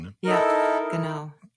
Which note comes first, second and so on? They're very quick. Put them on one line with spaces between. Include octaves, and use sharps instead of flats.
A#4 D#4 A4 E4